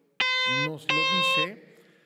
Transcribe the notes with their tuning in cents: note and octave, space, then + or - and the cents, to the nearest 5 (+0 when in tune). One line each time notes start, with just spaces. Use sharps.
C5 -40
C5 +20